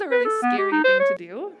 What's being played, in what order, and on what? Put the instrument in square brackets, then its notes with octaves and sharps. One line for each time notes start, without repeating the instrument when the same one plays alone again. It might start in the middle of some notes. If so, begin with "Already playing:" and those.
[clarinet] B4
A4
B3
G4
D#4
C5
C#5